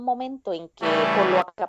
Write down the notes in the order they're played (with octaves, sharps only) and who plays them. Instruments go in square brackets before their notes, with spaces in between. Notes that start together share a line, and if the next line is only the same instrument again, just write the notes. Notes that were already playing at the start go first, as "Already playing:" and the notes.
[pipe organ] C#3 E3 G3 [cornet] A3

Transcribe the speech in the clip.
un momento en que con lo,